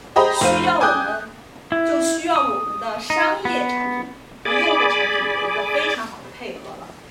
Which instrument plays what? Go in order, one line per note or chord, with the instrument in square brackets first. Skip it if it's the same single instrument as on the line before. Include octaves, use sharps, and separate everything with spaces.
[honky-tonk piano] G4 G#4 C5 D#5 A#5 B5
F1 C5 F5 D#7
G5 G#5 D6 D#6 F#6 G6
[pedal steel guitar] E4
D#6
D#4
B3
[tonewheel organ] G#4 D5 G#5 B5 D6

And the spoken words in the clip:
需要我们就需要我们的商业产品和用户产品有一个非常好的配合了，